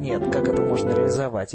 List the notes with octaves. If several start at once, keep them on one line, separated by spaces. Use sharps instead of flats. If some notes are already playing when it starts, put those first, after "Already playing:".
Already playing: D2
G3 F4
G4
F2 B4
F2 B4
A4
G3
G4
G2 A4
B4
A4